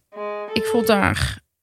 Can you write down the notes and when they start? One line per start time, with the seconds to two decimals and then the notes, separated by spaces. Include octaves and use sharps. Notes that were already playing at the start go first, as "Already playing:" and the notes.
0.15 G#3
0.51 A4